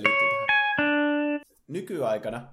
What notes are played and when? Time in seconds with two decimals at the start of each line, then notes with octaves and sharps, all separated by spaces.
0.06 C#5
0.49 G#5
0.79 D4